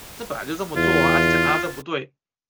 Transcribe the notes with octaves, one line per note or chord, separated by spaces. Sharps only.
E2 F4